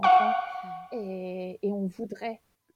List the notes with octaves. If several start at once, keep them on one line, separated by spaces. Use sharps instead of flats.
F5 F#5 C#6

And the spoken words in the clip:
enfant mmh. et, et, on voudrait